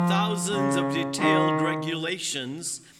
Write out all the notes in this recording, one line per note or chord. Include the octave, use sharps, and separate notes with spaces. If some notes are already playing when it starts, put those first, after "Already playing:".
Already playing: F3
C#3
D#3